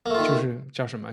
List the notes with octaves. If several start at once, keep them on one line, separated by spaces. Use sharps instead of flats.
D#3 A3 A#3 F4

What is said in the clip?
就是叫什么？